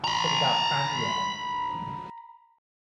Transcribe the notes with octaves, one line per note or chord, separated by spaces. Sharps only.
A#5 B5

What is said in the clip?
这个叫攀缘。